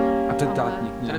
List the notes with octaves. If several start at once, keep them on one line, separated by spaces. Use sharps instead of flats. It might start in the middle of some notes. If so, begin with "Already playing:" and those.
Already playing: G3 A#3 C#4